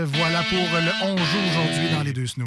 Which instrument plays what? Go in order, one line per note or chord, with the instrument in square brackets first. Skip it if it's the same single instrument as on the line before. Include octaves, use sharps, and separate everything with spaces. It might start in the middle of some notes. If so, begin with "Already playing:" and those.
[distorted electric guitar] A3
E2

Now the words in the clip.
Voilà pour le On joue aujourd'hui dans les deux snooze.